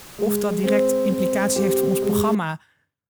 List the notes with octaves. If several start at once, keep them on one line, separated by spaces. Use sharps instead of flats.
G#3
C4
C4
G4
G#3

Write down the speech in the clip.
Of dat direct implicaties heeft voor ons programma,